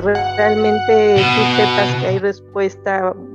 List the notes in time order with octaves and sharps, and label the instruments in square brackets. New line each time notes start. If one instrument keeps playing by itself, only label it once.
[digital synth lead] F#5
[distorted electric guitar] B2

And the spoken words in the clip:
realmente tú sepas que hay respuesta